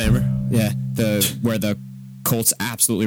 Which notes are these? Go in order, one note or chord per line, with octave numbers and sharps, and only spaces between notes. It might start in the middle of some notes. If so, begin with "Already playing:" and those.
C3 G3